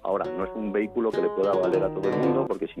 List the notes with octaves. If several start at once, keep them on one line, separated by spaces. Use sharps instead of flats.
F#3
G#3
G#3
F#3
F3
D#3
B2
D3
F3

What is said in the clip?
Ahora, no es un vehículo que le pueda valer a todo el mundo, porque si